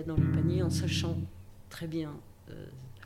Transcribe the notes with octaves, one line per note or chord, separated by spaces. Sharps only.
F#2 C3 D#3 E3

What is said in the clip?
a dans les paniers en sachant très bien